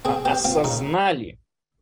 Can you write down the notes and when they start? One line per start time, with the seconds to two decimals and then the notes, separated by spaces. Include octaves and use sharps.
0.05 C4 G#4
0.25 C4 G4
0.45 C4 F4
0.64 C#3 D#4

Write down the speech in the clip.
а, осознали